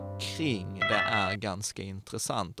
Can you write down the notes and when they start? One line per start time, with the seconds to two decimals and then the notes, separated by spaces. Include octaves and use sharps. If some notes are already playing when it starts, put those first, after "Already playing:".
Already playing: G2 G3 C4
0.82 E5
0.92 D5
0.97 E5
1.13 E5